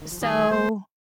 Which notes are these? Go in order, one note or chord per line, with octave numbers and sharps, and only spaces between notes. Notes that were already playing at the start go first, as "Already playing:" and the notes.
D#3
F3
D#3 G3 G#4
G3 A#3 C5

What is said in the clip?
So